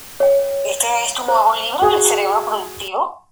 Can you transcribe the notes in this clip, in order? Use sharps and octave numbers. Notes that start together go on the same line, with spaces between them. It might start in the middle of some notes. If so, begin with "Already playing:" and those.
C#5 G5
C5
F#4 G#4